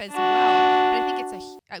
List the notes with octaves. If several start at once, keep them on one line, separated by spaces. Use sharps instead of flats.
D4 F#4